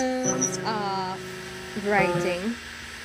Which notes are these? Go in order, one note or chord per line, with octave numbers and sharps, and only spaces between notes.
C3 D#3 F#3
F3
F3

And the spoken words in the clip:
terms of writing,